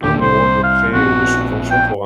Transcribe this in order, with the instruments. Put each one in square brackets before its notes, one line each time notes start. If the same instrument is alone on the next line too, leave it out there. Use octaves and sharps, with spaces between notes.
[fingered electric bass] D#2 D3 [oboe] G4
[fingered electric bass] C2 C3 [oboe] C5
[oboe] F5
[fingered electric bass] A#1 B3 C4 [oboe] F#4
[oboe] G5